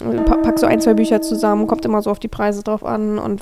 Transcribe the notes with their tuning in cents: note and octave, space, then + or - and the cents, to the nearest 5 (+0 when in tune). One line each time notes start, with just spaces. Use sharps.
E4 -35 D#5 -15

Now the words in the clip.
pack so ein, zwei Bücher zusammen, kommt immer so auf die Preise drauf an und